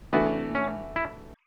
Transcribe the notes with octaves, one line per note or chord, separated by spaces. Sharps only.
E3 A3 B3 D4 F#4
C#4
E4